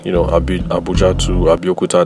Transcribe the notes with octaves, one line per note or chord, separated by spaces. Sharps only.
C2
E3
F1 E4